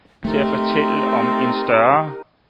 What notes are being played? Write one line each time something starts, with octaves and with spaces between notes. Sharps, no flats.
A3 C4 D#4 G4 A#4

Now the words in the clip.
til at fortælle om en større